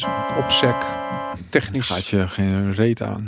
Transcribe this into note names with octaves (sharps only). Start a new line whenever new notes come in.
C#4 C5 D5 E5 B5 C6